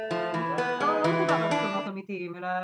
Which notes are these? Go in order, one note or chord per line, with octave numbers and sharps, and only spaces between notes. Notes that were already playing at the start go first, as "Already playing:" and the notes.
Already playing: A3
F3
E3
B3
G#3
E3
E3
D4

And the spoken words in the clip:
לא, לא מדובר על אסונות אמיתיים, אלא